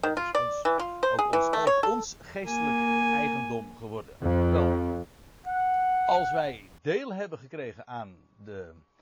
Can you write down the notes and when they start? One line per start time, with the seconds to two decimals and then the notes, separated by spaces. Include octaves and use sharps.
0.03 D#3
0.17 F4
0.35 D5
0.65 E3
0.79 F4
1.03 C5
1.19 G#4
1.33 E3
1.53 A3
1.67 C#5
1.83 A4
2.48 A#3 G#5
4.23 F2
5.45 F#5